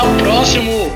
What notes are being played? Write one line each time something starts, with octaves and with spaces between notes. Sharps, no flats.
C3 E3 F3 A3 B3 E4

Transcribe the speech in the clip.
o próximo.